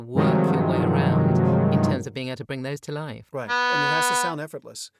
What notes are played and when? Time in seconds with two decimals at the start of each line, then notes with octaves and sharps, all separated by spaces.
0.15 G2 C3 D#3 F3 F#3 G#3
3.49 B3